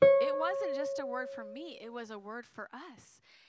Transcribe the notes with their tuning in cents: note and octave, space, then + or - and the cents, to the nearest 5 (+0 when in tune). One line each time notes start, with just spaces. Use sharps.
C#5 -15